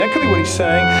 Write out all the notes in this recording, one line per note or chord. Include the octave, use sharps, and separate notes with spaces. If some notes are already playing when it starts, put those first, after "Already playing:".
Already playing: C5
F#2
F2 F#5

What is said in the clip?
That could be what he's saying.